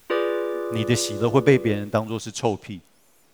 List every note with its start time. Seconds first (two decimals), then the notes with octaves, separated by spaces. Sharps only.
0.10 F4 G#4 B4 D5 D6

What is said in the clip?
你的喜乐会被别人当作是臭屁。